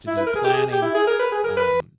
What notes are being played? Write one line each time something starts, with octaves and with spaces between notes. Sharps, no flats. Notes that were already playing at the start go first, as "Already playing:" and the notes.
E4
B4
A#4
G#4
G4
G#4
G4
E4
G#4
A#4
B4
G#4
A#4
B4